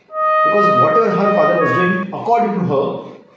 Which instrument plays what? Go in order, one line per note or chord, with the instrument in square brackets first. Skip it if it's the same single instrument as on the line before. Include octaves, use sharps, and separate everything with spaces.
[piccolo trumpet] D#5
D#5
C#5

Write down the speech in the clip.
because whatever her father was doing, according to her,